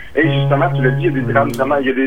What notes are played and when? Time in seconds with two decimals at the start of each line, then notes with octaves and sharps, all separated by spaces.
0.23 C#3
0.71 C#3
1.19 A#2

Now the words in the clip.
Et justement, tu l'as dit, il y a des drames vraiment, il y a des